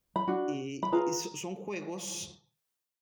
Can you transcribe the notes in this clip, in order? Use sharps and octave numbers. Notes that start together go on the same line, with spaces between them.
B5
D4 F#4
B5
F4 G#4 B4 A#5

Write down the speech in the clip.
Y, son juegos,